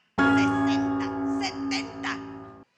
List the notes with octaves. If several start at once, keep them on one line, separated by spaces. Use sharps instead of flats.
A1 F#2 G#5 C#6 F6 G#6